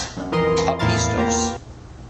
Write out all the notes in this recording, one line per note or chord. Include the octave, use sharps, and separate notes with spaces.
F#2
F2 E3 A#4 D#5 C6
E2 A2 E4 A#4 F5 A6
E2 A#3 F4 G4 A#4 A#5